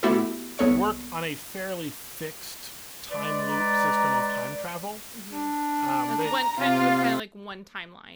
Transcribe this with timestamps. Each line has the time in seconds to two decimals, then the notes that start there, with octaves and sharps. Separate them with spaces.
0.03 A3 B3 E4 F#4 G4 A4
0.58 C2 B3 A4 C#5 C#6 C#7
3.11 G#3 B4 D5
3.49 A#5
5.32 D4
6.20 A#5
6.59 C3 F4